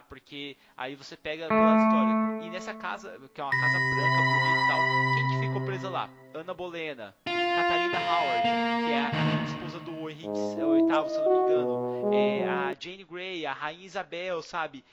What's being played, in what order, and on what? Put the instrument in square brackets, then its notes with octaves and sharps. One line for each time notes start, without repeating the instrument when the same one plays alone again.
[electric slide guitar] A3
[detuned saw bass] C3 [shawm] B5 [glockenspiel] A#6
[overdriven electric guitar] F4
A4 F5
A#3
D2 D#3
[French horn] G#2
E4
D#5
F#4
B2
G#3
F#3